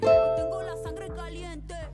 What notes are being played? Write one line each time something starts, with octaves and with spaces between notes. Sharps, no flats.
A4 C5 E5